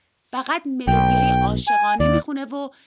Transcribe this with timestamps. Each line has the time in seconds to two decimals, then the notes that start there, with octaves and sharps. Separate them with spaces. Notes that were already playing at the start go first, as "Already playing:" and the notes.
0.87 B1 G5
1.67 G#5
2.00 D#2 D5